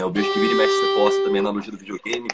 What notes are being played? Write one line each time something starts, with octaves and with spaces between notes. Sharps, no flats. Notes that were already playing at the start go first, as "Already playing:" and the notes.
G4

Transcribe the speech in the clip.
Eu vejo que vira e mexe você posta também a analogia do videogame.